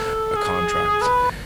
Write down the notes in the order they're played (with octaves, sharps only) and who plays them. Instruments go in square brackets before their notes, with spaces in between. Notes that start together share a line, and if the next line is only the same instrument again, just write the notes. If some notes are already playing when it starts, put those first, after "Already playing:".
Already playing: [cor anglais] A4
G#4
B4